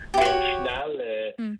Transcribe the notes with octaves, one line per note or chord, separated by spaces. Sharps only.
E4 F#4 G4 C#5